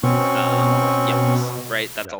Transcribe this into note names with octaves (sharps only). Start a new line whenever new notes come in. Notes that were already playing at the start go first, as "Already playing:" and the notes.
B2 C4 C#4 C#6